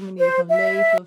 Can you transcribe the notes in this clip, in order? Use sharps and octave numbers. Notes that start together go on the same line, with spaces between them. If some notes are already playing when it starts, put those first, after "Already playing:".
C5
E5